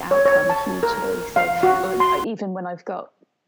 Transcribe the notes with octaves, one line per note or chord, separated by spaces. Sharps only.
C#5
C#5
A5
A#4
F5
F#4
C6